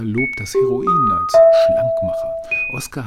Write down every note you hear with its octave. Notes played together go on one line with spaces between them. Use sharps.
C#7
G4
D#6
E5
D#7